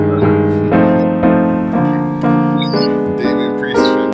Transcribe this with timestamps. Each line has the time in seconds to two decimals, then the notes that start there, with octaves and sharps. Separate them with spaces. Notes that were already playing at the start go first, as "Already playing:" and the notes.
Already playing: G2 D#3 G#3
0.22 G2 D#3 G#3
0.72 F3 A3 C4 D#4
1.23 F3 A3 C4 D#4
1.73 D3 F3 A#3
2.23 D3 F3 A#3
2.73 G#3 B3 D4
3.24 G#3 B3 D4
3.74 G#3 C4 D#4 G4 A#4